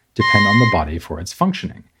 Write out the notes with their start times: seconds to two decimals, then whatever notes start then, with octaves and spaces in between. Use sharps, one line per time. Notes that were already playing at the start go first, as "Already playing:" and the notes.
0.21 C6 A#6 C7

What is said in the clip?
depend on the body for its functioning,